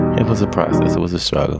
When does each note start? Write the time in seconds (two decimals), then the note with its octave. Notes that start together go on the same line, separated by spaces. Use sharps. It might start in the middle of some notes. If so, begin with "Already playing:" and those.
Already playing: E2 B2 G3 D#4
0.71 E2 B2 G3 D#4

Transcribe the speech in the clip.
it was a process. It was a struggle.